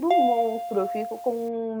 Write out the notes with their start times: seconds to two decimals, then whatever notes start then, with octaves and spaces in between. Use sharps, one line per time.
0.10 F5